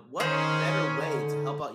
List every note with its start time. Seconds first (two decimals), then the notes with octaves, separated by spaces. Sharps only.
0.20 D#3 C#4 D#4 G#4 C5
0.92 D3